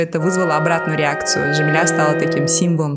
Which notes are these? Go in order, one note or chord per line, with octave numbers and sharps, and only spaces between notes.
G#2 F#3 A#4 D#5
G5
E3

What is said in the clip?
это вызвало обратную реакцию. Джамиля стала таким символом